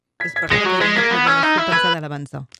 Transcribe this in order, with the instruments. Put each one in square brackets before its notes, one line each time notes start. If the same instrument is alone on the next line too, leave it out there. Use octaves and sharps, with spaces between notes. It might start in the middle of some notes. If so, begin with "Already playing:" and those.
[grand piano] G#6 B6
G#6 B6
[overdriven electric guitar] G#3 [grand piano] A#6 C#7
[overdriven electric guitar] F#3
[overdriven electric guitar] G#3 [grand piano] G#6 B6
[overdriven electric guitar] A#3 [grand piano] G#6 B6
[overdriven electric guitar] B3
[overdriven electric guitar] C#4 [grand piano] E6 G#6
[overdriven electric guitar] D#4
E4
[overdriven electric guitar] B4 [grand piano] E6 G#6